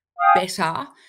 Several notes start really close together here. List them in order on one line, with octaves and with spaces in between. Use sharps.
F5 D#6 G5 G#5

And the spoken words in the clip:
better